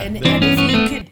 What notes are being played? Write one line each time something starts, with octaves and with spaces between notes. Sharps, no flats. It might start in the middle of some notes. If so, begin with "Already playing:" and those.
G2 E3 C4 D4
B3 C#4
B3 C#4
C4
A3 B3